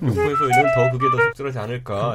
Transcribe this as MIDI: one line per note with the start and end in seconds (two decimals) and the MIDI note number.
0.16 0.27 68
0.33 0.46 88
0.50 0.61 78
0.63 0.87 76
1.01 1.13 86
1.17 1.27 70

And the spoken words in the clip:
음. 욕구 해소에는 더 그게 더 적절하지 않을까.